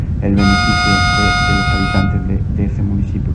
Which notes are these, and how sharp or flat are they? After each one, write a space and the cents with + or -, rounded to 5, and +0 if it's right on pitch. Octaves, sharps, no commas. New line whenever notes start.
F5 +45 D#6 +0